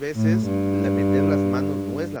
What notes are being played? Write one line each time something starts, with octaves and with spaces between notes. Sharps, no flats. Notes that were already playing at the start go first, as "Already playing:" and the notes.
A2
G2